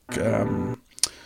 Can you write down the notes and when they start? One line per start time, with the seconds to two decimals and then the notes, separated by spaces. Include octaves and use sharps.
0.09 B2
0.27 G3 B3 D4 A4
0.47 B2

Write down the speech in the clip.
um,